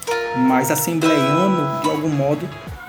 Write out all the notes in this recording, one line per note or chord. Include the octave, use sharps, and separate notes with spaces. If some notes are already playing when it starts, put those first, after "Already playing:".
F4 A#4
E4 G4 B4 E5
C#5 B5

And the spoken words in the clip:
mais assembleiano, de algum modo,